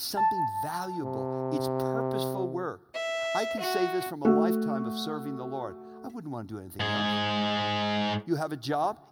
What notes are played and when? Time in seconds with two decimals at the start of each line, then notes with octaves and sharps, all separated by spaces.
0.17 A5
1.03 C3
2.94 E5
3.60 F#4
4.25 A3 F#4
6.80 G#2 G#4